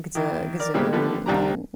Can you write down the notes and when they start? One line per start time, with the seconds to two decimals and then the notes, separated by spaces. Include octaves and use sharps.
0.15 D#3 E3
0.60 A#4 D5
0.74 A#2 C#3 G3 G#3 B3
0.93 D3 F3 G3 A3 B3
1.26 C2 G3 D4 G4 A#5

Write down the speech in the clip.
Gdzie, gdzie no nie,